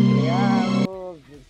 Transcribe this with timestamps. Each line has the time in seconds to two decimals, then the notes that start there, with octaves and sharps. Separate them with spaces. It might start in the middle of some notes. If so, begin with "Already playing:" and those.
Already playing: C3 G3 A#3 C6
0.12 C#6
0.52 E6